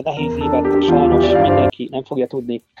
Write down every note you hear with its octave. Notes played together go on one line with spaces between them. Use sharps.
E2 A#4
D4 A4
D4 G4
E2 F4
E3 G4
D5
G2 F5
C5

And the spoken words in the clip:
nehéz évet sajnos mindenki nem fogja tudni